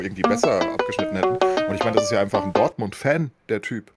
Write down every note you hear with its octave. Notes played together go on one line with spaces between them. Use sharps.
A#3
E5
E4
B4
D#4
F#3
F#3
D#4
F3
D5
D4
F3